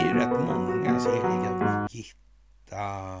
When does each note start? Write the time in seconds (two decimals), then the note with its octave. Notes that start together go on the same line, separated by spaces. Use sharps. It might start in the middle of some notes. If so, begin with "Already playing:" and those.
Already playing: F#4
0.12 B2
0.31 B3
0.50 F#3
0.68 F#4
0.87 B2
1.05 B3
1.24 F#3
1.43 F#4
1.61 G#2